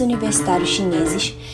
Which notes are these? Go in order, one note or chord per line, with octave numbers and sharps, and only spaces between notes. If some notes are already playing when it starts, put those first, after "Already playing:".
D3
C#3
D3
D#3 F3
E3 F#3
D#3 F3